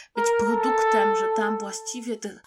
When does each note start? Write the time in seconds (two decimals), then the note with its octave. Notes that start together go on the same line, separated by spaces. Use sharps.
0.17 A#4
0.49 A4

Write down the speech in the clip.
być produktem, że tam właściwie tych